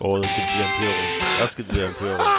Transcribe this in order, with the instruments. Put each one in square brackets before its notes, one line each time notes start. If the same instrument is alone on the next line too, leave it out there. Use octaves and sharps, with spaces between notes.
[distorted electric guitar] F#2 G3 [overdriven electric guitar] G4
[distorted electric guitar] A#3 E5
C5
[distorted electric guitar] B3 C4 [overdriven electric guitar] A4
[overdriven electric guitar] F#3 [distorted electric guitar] C5 C#5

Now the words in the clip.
Oh, das gibt wieder Empörung. Das gibt wieder Empörung.